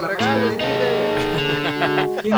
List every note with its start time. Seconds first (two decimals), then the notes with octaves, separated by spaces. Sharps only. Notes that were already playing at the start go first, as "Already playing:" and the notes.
0.20 D#2 A2 G#4
0.61 D#4 A4
1.37 D3
1.76 G#3 F#4